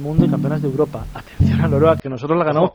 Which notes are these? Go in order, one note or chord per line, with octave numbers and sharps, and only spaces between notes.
D3 F#3 B3 D4
F#2 C#3 F#3 A3